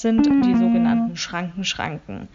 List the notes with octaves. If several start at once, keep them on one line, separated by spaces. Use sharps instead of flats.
D4
C#4
B3
A#3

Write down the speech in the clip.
sind, die sogenannten Schrankenschranken.